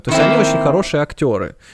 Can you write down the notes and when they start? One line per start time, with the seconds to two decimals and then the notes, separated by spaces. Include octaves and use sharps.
0.09 D#3
0.11 E4
0.14 C4
0.17 A3
0.20 A#3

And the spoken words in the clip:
То есть они очень хорошие актеры